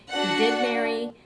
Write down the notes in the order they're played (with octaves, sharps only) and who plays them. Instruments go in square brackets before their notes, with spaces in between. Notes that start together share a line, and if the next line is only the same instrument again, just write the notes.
[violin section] D4 F#4 F#5